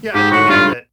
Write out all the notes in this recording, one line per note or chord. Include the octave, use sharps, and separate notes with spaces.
G#2 G4
A2 F#4
G2 F4